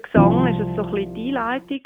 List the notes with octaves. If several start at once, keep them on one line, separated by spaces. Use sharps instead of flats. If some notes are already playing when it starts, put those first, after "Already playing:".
C2 F3